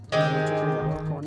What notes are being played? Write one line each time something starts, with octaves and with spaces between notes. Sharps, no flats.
D#3 G#3 C4 G4